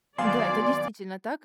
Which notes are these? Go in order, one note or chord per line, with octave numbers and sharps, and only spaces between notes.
D#2 F#3 B3 D5 F5 G#5 C6